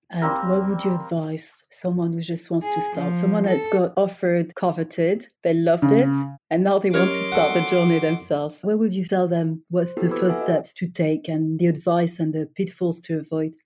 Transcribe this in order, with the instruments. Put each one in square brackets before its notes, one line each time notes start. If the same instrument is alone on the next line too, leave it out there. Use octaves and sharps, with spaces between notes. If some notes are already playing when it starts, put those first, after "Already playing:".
[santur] G3 A#3 C4 A#4
[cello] G#4
F3
A4
[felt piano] C#3
[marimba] F#3 C#4 G4 [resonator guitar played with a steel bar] A#4 C#5 D#5 [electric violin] C6 D6
[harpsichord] F#4 A4
[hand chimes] C5
A#3 B3 E4 F#4 G4 A4
B4 B5 D6 E6 G#6
A4 E5 F#5 G#5
F#4 D#5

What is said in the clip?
And what would you advise someone who just wants to start? Someone that's got offered, coveted, they loved it, and now they want to start the journey themselves. What would you tell them? What's the first steps to take and the advice and the pitfalls to avoid?